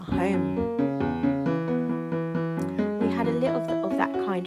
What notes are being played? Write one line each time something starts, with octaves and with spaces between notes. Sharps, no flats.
F#2
F#2
A#3
C#3
E2
C#3
E3
B3
E3
E3
E3
F#2
G#3
F#2
E3
E4
E4
C#4
F#4